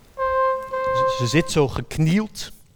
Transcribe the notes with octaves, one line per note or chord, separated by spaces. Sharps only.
C5
C5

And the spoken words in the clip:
ze zit zo geknield